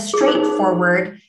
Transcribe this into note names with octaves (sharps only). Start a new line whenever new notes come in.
G#4
D#4
C5
D#4